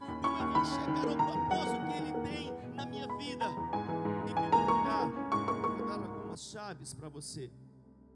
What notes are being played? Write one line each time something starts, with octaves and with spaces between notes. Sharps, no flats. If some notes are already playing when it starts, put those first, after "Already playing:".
Already playing: C#4 B5
D#2
C#4 C#6
D#2
D#3 B5
C#4
D#3
A#3
D#3 A#5
E2
F#3 F#5
A#3
D#3
D#3
A#3
E2
B3
B2
B2 G#5
G#3
B3 B5
B3
B3 A#5
E2
G#2 G#5
E3
G#2
G#2
E3 G#5
A#3 A#5
A#3 C#6
C#4
A#3
C#4
G#2 C#6
A#3 C#6
A#3 C#6
A#3
G#2